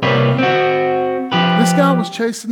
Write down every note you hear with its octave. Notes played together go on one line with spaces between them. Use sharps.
C3 G3 A#3 B4 C#5 D5
C4 F#4
F3 G4 B4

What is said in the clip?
while ago. This guy was chasing